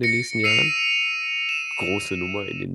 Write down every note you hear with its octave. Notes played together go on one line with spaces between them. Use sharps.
A#6 C#7 D7
E6 C7 D#7 F7
E7